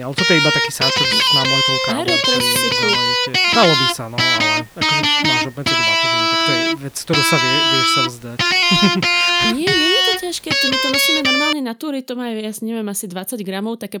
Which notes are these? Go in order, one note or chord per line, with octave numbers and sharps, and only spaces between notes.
A#4
B4
C5
B4
C5
B4
C5
B4
C5
C#5
C5
B4
C5
B4
A#4
B4
F#4
F4
E4
F4
E4
D#4
D#4
D4
D#4
E4
E4
F4
F#4
F4
F4
F#4
C#5
C5
C#5
D5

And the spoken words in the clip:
Ale toto je iba taký sáčok s námletou kávou, ktorý zalejete. Dalo by sa, no, ale akože máš obmedzenú batožinu, tak to je vec, ktorú sa vie, vieš sa vzdať. Nie, nie je to ťažké. To my to nosíme normálne na túry, to má, ja neviem, asi 20 gramov, také